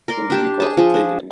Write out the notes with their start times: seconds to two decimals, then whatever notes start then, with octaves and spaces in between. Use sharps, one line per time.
0.08 A#4 D5 C6
0.30 D4 G4 A5
0.60 G#4 A5
0.77 F3 G#4
0.94 D4